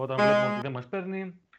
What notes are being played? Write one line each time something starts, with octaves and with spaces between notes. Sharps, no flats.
G#3